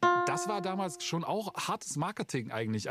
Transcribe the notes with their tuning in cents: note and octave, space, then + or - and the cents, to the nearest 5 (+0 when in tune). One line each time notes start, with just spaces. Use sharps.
F4 +20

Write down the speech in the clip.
das war damals schon auch hartes Marketing eigentlich.